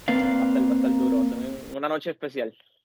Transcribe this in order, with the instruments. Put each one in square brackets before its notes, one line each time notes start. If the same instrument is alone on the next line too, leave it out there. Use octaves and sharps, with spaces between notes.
[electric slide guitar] A#3 C4 B4 D5 F5